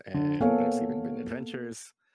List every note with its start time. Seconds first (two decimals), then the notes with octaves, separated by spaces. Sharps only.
0.14 D3
0.41 A#3 B3 A4 C#5 F5 G#5